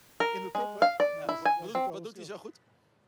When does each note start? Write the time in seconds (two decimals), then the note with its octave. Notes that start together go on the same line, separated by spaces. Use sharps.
0.20 A#4
0.55 G#3
0.82 F5
1.00 D5
1.29 E4
1.45 G#5
1.75 C4